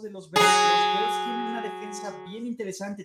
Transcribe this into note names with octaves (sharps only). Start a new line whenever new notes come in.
F#3 G#4